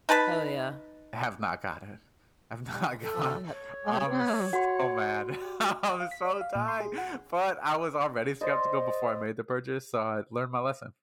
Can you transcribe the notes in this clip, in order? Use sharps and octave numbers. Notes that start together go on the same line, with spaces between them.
D#4 B4 A5 B5
A4
C#5
F#4 F#5 C6
F5
B6
D5
F5
A#2
C6
G#4
F#5
C5 D5 D#5